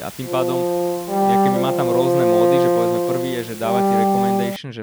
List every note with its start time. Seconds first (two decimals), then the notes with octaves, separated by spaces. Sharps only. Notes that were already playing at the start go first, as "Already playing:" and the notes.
0.24 F3
1.08 G3
1.51 F3
3.64 G3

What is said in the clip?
A tým pádom ja keby má tam rôzne módy, že povedzme prvý je, že dáva ti recommendation, že